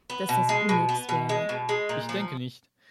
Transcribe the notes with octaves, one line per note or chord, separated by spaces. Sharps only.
B3
B2
G#3
B2
B3
B2
G#3
B2
G#3
A#2
F3